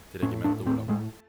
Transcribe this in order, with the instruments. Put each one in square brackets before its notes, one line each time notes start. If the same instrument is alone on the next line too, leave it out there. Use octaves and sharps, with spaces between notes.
[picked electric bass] A2 C#4
A2 D4
A2 C4
A2 G#3